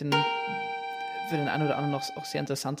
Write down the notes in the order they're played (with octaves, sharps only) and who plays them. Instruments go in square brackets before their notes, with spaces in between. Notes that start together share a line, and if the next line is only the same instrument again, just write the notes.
[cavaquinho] A#4 [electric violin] G5